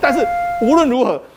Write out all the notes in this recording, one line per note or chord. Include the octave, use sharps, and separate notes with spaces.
F5